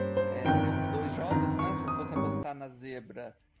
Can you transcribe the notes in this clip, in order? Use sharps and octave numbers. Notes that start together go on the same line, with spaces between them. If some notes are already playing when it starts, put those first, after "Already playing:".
Already playing: G2 G3 A#3 C#4 C5
C5
G1 F2 D#3 G5
G1 F2 D#3 A#5
C#6
D#6
G#1 G#2 G3 C#4 C#6